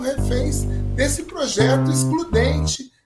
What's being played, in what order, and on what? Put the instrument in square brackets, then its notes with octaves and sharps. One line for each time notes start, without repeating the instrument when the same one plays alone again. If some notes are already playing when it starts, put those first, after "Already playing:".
[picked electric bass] G1
C3
D#2